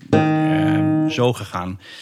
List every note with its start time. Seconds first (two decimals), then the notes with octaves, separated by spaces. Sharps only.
0.13 D#3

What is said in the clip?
uh, zo gegaan.